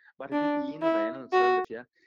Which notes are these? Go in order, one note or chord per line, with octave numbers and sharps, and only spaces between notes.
D4
E4
F#4